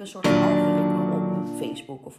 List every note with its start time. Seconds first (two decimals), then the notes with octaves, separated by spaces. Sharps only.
0.24 A#2 D3 D#3 F#3 D4